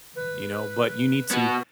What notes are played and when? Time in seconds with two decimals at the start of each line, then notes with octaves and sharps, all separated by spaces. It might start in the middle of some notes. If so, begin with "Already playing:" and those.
0.16 B4
1.31 B3 F#4